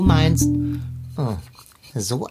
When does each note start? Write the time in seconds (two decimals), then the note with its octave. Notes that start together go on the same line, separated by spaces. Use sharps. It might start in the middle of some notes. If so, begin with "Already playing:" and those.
0.06 E2 B2 C#4
0.41 D4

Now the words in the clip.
meinst, so